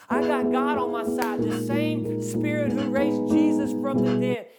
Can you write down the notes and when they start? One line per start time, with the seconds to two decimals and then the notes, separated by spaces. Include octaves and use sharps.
0.11 B3 E4 G#4
0.42 B3 E4 G#4
0.74 B3 E4 G#4
1.06 B3 E4 G#4
1.38 A#2 G#3 D#4 A#4
1.70 A#2 G#3 D#4 A#4
2.02 A#2 G#3 D#4 A#4
2.35 A#2 G#3 D#4 A#4
2.66 G#3 B3 D#4
2.98 G#3 B3 D#4
3.30 G#3 B3 D#4
3.63 G#3 B3 D#4
3.93 B2 G3 B3 E4 G#4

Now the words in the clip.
I got God on my side. The same Spirit who raised Jesus from the dead.